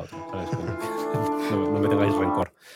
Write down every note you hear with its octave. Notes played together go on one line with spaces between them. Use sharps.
E3
E3
E3
F4
A3
D4
D4
D4
D3
F3
A3
A3
G3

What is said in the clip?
otra, ¿sabes? No, me tengáis rencor.